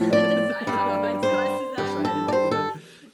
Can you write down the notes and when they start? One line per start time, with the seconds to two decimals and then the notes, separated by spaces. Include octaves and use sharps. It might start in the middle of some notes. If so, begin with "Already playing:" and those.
Already playing: A2 F3 A3
0.13 D5
0.67 G2 G3
1.23 C5
1.77 G2 G3 G4
2.05 A4
2.28 D5
2.33 C5
2.51 A4